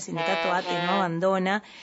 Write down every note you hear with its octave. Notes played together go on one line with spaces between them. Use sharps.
E3
F3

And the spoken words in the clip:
sindicato ATE no abandona,